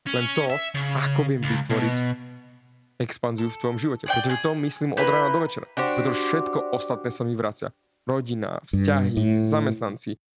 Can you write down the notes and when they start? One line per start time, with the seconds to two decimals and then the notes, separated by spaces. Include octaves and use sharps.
0.07 C#4
0.50 E5
0.75 C#3
1.43 C#2
1.70 B2
3.38 A4
4.06 G#4 D5 G5
4.29 G#4
4.97 A#3 E4 G4 B4
5.77 D4 F#4 G4 C5
8.73 G2
9.17 A2